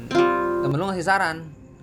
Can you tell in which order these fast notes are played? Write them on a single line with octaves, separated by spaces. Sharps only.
C4 F4 G3